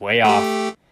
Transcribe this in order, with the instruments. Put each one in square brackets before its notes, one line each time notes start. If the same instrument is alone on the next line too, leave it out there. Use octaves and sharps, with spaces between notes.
[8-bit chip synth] A3 G4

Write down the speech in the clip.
way off